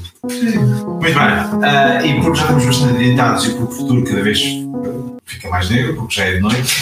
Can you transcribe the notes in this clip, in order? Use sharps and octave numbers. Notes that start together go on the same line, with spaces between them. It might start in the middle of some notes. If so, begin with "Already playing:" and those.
B3
G#3
F3
G#3
G#3
B3
F2
B3
B3
C#3
B3
C#3
C#3
C#3
B3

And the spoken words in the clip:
Muito bem. Ah, e porque já estamos bastante adiantados e porque o futuro cada vez fica mais negro, porque já é de noite.